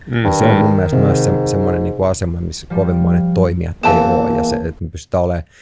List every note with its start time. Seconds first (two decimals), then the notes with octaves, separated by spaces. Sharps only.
0.25 G2 D#3
0.93 G#2 C3
2.70 F3 G3
3.83 E2 E3 A#3 C4 F5 A5 E7